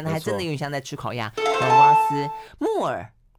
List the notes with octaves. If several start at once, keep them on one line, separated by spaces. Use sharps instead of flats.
A4
F5
C5
A4
A5